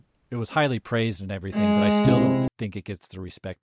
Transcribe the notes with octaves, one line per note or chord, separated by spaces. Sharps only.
G#3
C3 C4 E4